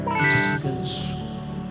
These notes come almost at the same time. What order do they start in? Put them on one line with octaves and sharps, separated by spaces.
A#4 E4 A4 D4 G4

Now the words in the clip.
de descanso